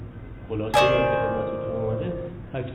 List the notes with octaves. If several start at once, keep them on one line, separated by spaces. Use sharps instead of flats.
D#3 C5 D5 G#5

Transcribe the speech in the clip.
خلاصه ای هم که خدمتتون اومده تک